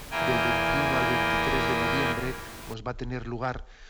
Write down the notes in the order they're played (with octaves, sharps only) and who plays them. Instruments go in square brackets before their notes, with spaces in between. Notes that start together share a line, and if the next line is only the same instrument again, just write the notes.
[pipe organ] E2 A#3 E4 A#4 G5 G#5